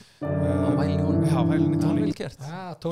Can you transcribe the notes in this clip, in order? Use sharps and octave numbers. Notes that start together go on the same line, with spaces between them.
F#2 D3 D5
F#2 D3
G2 E3
G2 E3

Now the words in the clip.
á uh, vælinn í honum. Já, Ah,